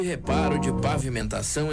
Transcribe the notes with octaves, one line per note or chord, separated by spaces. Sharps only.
D#2 F#3
F2 A#2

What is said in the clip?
reparo de pavimentação